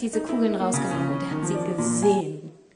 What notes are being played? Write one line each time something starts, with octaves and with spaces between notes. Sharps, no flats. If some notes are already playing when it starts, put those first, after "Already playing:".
D#4
E4
A#3
C#3
C#4
D#3
F3
D5
A#2
G#5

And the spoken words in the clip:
diese Kugeln rausgenommen und er hat sie gesehen.